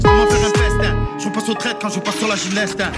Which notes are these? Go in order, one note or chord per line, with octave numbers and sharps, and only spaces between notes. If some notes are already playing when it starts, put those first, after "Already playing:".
G#4 B5